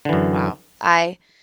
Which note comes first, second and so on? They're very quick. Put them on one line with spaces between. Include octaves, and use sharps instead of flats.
D3 E3 F#2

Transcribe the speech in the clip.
Wow. I